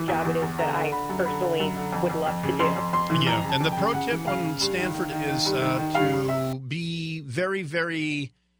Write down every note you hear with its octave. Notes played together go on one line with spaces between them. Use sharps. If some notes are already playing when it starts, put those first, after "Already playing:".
Already playing: E3
E2
E2
E2
D3 A#5
D3
D3 B5
F#2
D3 B5
D3
F#2
D3
F2
F2
F2
C#3
F2 C6
F2
F2 C6
E3
F2 A#5
C#3
A5
F2
G5
C#3
C#3 F#5
E3
C#3 F5
C#3
G2
D#3
D#3
D#3
D#3
G2
D#3
D#3
G2 F5
G2
E5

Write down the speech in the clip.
job it is that I personally would love to do. Yeah. And the pro tip on Stanford is uh, to be very, very